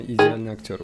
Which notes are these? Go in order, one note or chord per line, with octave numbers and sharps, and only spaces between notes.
D#3 G#4